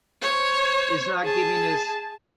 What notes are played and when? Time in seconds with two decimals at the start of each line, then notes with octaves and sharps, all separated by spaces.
0.22 C5 C#5
1.23 G#4 A5